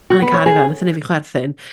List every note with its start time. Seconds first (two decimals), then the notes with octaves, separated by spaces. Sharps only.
0.10 F#4
0.22 B3
0.34 C#5
0.46 G#4